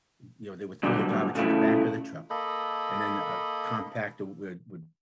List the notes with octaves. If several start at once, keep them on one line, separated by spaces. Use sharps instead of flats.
G2 D3 F#3 G3
A2 C#3 A3 E4
A#3 A4 D#5 B5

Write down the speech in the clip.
You know, they would throw the garbage in the back of the truck and then a compactor would, would